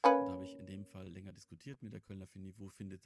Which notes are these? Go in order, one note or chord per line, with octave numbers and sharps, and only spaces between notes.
A#3 C#4 B4